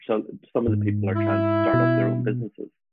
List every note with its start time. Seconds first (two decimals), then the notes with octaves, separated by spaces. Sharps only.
0.68 G#2
1.16 E4
1.74 B2